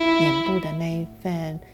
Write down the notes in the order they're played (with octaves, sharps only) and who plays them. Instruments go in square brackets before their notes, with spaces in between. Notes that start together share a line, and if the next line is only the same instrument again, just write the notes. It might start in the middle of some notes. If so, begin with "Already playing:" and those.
Already playing: [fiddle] E4